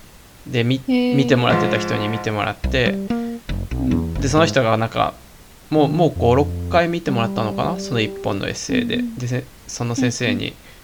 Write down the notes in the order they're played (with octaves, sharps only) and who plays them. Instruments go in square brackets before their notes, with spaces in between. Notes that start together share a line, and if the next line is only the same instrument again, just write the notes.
[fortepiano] G#2 F3
[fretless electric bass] B1
G3
A#3
F1
B1
E2
F#1
G#2
[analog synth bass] D#3
F2
G3